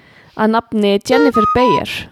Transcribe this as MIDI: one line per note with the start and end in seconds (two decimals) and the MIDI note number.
1.11 1.29 70
1.34 1.56 87
1.57 1.77 83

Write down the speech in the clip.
að nafni Jennifer Bayer,